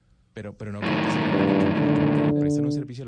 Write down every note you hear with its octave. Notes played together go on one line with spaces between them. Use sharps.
F#2 A2 D#3
G2
D3